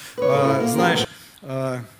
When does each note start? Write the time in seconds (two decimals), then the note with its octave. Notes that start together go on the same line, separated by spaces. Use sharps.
0.18 B4 C#5
0.32 G#2 C#4 A4 B4
0.44 G#2 E4 F4
0.60 A#3 F4
0.76 E3 F#3 F4 G4 G#4 A#4
0.90 A2 F3 A3 B3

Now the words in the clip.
э, знаешь,